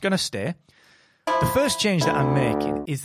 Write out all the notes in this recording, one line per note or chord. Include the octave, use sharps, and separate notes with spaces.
F3 E4
D2 E4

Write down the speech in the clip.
going to stay. The first change that I'm making is